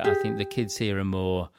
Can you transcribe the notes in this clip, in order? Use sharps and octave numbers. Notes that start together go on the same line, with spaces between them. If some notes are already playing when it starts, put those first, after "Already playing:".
G4 G#4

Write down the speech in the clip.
I think the kids here are more